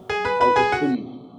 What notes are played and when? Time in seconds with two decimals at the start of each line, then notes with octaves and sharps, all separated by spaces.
0.09 G#4 G#5
0.25 B4 B5
0.41 B4 B5
0.56 G#4 G#5
0.72 F#4 F#5